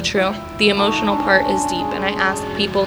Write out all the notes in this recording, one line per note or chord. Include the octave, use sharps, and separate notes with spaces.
E4 G5
A3 D#4 F#4
C#4 D4 G#5 C6
G#3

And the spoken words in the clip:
true. The emotional part is deep, and I ask people